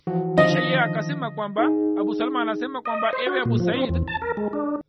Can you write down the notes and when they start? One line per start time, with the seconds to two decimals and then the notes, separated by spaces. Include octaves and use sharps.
0.07 E3 F3 F#4
0.38 D3 D#3 F3 D#5
1.58 D#4 G#4
2.85 D#5
3.13 C5
3.27 F#4
3.45 A#2
3.60 F3
3.74 C4
3.89 E2
4.08 A5
4.22 A#4
4.37 G#3
4.53 D4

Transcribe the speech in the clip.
Kisha yeye akasema kwamba abu salama anasema kwamba ewe abu said